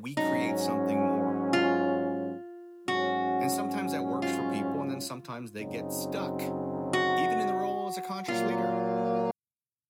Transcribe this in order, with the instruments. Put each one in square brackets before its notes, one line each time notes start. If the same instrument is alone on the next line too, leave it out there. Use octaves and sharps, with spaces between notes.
[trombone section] G#2 F#3 C#4 [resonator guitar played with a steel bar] D#4
[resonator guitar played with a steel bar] F4
[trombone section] G#2 F#3 C#4 [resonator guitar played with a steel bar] F#4
[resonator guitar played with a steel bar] F4
[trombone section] F#2 C#3 F#3 C4 D#4
[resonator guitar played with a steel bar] F#4
[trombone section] A#2 F#3 A#3 [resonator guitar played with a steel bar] F4